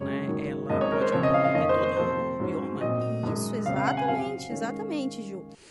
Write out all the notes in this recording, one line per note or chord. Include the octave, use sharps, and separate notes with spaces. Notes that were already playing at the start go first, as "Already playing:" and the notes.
Already playing: F#2 C#3 G#3 C#4 C#5
G#2 D#3 F#3
F#2 D#3 G#3 C4 D#5
C#5
A#4
C5
C#3 F3 C4 C#5
D#5
F5
F5
F2 D#3 A#3 C#4 D#5
C5
C5
C3 F3 C4 C5
G#2 F#3 C#4
A#2 F#3 C4 D#5
F#2 D#3 G#3
C#3 F#3 C4 F5
F5
F#5
G#5
C3 F#3 C4 F5
D#3 G#3 C#4